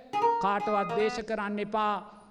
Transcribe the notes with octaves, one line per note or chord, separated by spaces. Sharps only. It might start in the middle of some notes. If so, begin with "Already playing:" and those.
G#4
A#4
G#4
A#3
B3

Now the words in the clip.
කාටවත් දේශ කරන්න එපා